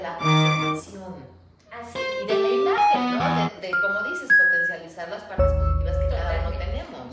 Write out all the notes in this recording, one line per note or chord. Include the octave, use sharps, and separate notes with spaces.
D#3 D6
C5
G4
G#5
B3
E2
F6
G#6
A1 D#2 C#5 E6